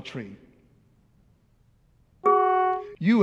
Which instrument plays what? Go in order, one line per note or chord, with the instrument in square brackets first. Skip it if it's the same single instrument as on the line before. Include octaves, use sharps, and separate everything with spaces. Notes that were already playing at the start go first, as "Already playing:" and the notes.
[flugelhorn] F#4 [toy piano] G#4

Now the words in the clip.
tree. You